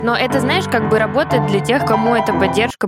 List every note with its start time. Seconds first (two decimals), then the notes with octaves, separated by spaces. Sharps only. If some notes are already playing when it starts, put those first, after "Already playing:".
Already playing: E2 D3 B5
0.30 G2 D3
0.80 E2 D3
1.30 D2 D3 F5 A5
1.80 E2 D3 F5 A5
1.93 G5 B5
2.05 E5 G5
2.18 G5 B5
2.31 F2 C3 E3 G5 B5
2.48 G5 B5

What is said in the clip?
но это, знаешь, как бы работает для тех, кому эта поддержка